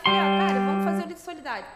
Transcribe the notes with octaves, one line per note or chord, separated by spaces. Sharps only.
G3 C6